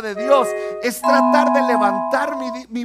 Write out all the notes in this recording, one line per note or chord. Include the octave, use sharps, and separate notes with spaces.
F#4 G#4 D#5
B3 E5 G#5 B5 C6